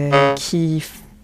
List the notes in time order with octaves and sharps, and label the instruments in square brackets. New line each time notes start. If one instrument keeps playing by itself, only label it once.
[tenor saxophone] C#3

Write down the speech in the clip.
qui